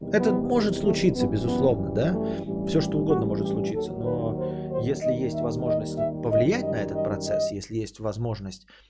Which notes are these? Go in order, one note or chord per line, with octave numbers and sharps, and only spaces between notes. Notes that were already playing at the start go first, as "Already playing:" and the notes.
Already playing: E2 C3 D#3 G3
B3
A3
F#2 E3 G3 B3
B3
A3
A1 G2 E3 G3
G4
F#4
G4
D#2 D#3 F#3 A4
B4
C5
C5
D#2 D#3 G3 D#5
E5
D#5
E5
F#2 D#3 G3 D#5
D#5
D#5
D#5